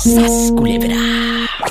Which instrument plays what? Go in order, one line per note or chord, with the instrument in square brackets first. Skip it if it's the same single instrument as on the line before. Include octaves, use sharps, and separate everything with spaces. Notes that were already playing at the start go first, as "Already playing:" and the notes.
[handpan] A#3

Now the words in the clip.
¡Sas culebra!